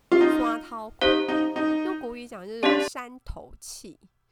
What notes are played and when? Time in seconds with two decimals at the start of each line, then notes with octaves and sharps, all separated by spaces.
0.12 F4
0.21 D#4
1.01 D#4 G4 C5 F5
1.28 D#4
1.56 D#4
2.63 D4 G4 D5 F5 C6